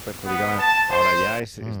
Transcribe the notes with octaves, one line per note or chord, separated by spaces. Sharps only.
B3
A5
C5